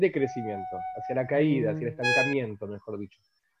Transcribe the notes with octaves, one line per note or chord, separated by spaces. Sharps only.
F#5
D#3
B4 G#5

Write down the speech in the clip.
decrecimiento, hacia la caída, hacia el estancamiento, mejor dicho.